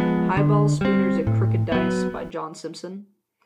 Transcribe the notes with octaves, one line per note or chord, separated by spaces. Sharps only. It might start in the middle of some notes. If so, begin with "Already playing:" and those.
Already playing: F3 G#3 B3
D3
G3 C4
A2
F#3 B3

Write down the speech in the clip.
Highballs, Spooners, and Crooked Dice by John Simonson.